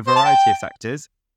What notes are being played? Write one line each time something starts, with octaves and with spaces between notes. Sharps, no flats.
C5
A5
G5